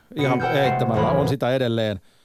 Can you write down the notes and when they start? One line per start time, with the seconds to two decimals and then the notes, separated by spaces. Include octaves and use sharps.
0.18 B2 C#7
0.40 F#5 G5 A5 E6 F6 G6
0.64 E1 C3 G#3 A3 C7 E7
0.94 D#1 B1 F2 E3 A#4 B5